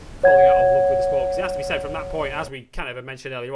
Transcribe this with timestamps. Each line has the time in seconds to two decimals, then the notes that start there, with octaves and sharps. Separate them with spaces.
0.23 C#5 F#5 G#6